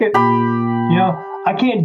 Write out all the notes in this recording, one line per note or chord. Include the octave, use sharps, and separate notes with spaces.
A#2 G4 B5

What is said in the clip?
it, you know, I can't